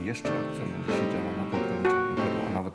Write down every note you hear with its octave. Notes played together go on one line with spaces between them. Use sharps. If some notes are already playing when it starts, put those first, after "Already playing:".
Already playing: A3 D4
C3 D#3 A3 D5
A2 G3 C4 D#4 G4 A4
A#2 F#3 C4 G4 A#4
F#4
A2 A3 C4 D#4 G4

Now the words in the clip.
jeszcze akcja będzie się działa na pograniczach Imperium, a nawet